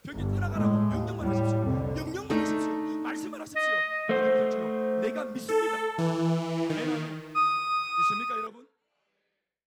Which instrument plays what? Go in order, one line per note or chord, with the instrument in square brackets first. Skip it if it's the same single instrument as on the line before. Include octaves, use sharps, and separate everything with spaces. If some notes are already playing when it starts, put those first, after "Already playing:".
[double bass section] G1
[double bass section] A2 [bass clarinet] G#3
[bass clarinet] D#2
[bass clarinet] A2 [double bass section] G3
[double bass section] C2 D3 [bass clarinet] F2
[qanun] A3 D4 D#4
[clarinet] D#5
[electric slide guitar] A3 C5
[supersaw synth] A4
E3
D#3
[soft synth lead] D#6